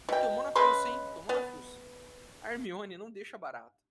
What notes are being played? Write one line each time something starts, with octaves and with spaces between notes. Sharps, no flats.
B2 G5
C#3 G#3 B4 C6
B3